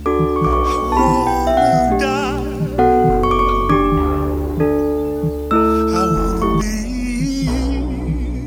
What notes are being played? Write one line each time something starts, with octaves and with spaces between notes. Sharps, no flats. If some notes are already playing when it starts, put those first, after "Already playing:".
D4 F#4 A4 D6
C#6
D6
C#6
C#6
A5
B3 E4 G4 B5
G5
E5
F#5
A3 D4 G4
B3 F#4 A4 F#5
C#6
D6
C#6
D4 G4 D6
D4 A4
A3 E4 A4 E6
E6
A3 E4 G4 C#6